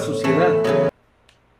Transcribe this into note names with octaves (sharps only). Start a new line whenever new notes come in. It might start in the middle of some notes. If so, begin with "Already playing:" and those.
Already playing: E2 A2
E3 A3
C#3 E3 F#3 B3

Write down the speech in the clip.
sociedad.